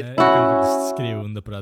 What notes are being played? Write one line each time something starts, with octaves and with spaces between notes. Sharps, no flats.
C#4 E4 F#4